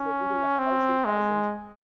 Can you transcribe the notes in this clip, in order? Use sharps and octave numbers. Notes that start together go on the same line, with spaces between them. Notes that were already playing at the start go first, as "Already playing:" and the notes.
Already playing: C#4
C4
G#3